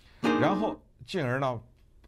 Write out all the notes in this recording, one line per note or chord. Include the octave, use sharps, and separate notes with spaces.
A#3 D4 D#4 G#4 A#4 C5